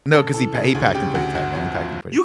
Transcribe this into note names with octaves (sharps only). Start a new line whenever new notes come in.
C#3 A4
E3 A4
C#3 G#4
D2 G#4
C#3 G4
D2 F#4
G1 F#4
F2 F#4
F2 F4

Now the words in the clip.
No, because he pa- he packed him pretty tight, man. He packed him pretty tight.